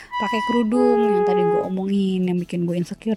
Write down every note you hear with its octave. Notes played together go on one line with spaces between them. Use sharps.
B5
G#4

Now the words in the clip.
pakai kerudung yang tadi gue omongin yang bikin gue insecure.